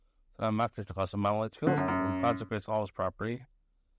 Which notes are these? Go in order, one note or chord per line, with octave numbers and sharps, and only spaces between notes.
D3
F#2
F#2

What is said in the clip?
Who consecrates all his property.